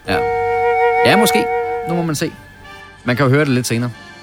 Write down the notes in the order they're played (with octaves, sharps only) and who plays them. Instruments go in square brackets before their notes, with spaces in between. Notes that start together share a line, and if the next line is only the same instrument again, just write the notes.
[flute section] A#4 F#5